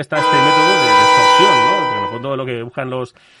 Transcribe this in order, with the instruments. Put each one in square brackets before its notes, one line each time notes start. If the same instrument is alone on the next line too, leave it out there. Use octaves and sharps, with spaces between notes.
[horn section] D#3 B4 G5 B5